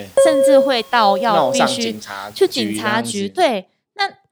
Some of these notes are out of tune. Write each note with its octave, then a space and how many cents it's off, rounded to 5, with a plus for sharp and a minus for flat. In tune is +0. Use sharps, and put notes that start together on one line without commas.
C#5 -35